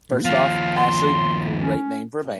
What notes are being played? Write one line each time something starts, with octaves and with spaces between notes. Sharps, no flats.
D#2 F3 F5
C6
C#4